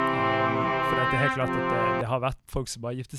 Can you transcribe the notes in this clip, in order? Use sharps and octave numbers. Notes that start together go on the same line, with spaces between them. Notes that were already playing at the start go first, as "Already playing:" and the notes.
Already playing: C3 E3 C4
C4
C3 F3 C4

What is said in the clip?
Um, for det er helt klart at det, det, har vært folk som bare gifter